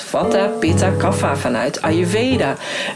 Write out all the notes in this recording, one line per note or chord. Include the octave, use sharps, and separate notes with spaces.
A#3 B3 A4 D5 F5
G2 C#3 E3
A2 G#3
C#3 D4 G#4 A4 D5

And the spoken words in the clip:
Vata, Pitta, Kapha vanuit Ayurveda.